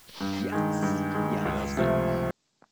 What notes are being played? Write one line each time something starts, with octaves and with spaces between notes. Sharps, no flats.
G2
D#3 G#3
G2
D#3 G#3
C#2
C3 F3 A3